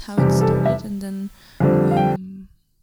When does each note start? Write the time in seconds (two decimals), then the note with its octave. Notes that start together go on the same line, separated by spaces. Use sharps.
0.17 F1 E2 C3 E3 G3 G4
0.41 A4
0.66 E5
1.60 F2 D3 G3 C4
1.91 F5
1.97 G5